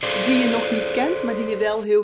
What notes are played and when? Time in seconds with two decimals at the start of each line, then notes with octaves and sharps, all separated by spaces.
0.03 G#4 A4 C5 D5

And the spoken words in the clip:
die je nog niet kent, maar die je wel heel